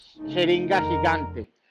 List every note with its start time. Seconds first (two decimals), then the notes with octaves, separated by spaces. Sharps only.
0.17 G1 C#3 A3 D#4
0.71 F1 F2 D3 D#3 A#4